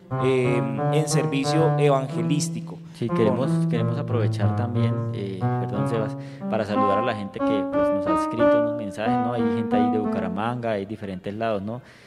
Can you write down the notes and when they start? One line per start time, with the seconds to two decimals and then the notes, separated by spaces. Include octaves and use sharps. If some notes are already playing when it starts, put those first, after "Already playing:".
0.11 C3
0.45 C#3
0.78 D3
1.11 D#3
1.44 D3
2.10 E3
3.09 F3
3.42 E3
3.75 A#2
4.09 A2
4.41 G#2
4.75 A#2
5.41 B2
5.74 C#3
6.41 G3
6.74 C4
7.40 C#4
7.73 D4
8.07 D#4
8.39 D4
9.06 B3
9.39 A#3
9.71 B3
10.05 A3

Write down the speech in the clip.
eh, en servicio evangelístico. Sí, queremos, queremos aprovechar también, eh, perdón Sebas, para saludar a la gente que pues, nos ha escrito unos mensajes, ¿no? Hay gente ahí de Bucaramanga, hay diferentes lados, ¿no?